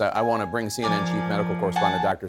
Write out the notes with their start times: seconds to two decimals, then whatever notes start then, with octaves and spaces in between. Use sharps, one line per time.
0.15 G#5
0.82 F3 A#4 D5 G#5
1.76 F#5 G#5 A5